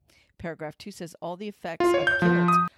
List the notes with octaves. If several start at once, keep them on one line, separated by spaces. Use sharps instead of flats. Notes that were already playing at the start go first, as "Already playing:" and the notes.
F4
C#5
G6
F3
D#6